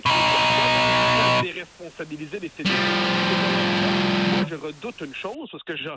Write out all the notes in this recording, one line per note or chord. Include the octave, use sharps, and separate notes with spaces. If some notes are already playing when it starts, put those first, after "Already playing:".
B2 D#4
F3 G3